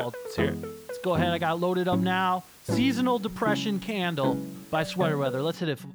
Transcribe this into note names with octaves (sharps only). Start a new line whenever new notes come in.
B4
A4
F#2 E3 G#3 B3 E4 G#4
A4
B4
F#2 E3 G#3 B3 E4
A2 F#3 C#4 E4
A2 F#3 C#4 E4 B4
C#3 G#3 C#4 E4
C#3 G#3 C#4 E4 B4
D5
D3 F#3 B3 C#5
B4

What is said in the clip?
called. Let's hear it. Let's go ahead. I got loaded up now. Seasonal Depression Candle by Sweater Weather. Let's hit it.